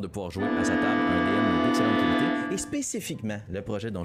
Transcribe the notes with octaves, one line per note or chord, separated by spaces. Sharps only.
D2 E3 A#3 B3 D4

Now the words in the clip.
de pouvoir jouer à sa table un DM d'excellente qualité et spécifiquement le projet dont